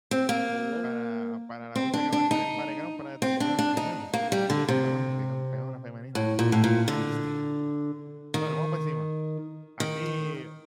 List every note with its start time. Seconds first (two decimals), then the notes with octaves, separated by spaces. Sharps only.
0.11 C4
0.29 A#3
1.76 C4
1.94 D4
2.12 D4
2.31 D#4
3.22 C4
3.40 D4
3.59 D4
3.77 D#4
4.13 A#3
4.32 G3
4.50 D3
4.68 C3
6.15 A2
6.39 A#2
6.52 A2
6.64 A#2
6.88 D3
8.34 D#3
9.80 D#3